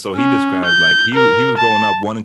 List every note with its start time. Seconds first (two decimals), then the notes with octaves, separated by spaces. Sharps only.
0.16 C#4
0.66 G6
1.15 A#4
1.58 A5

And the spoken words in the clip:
so he described like he he was growing up wanting